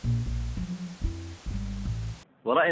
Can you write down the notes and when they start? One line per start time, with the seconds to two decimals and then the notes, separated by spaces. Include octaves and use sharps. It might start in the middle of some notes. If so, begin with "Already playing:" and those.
0.04 A#1
0.26 A#1
0.57 F3 F#3
1.01 F2 E4
1.46 G#1 G3
1.85 A1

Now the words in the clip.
ورأي